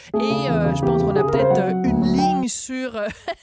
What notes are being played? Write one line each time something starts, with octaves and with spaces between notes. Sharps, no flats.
A3 G#4
C#3
E2
C#3
E2 G4
C#3
G4
C#3 G#4
A#4
C#3
C5
F#3 F#5
F#3
D2
F#3
G5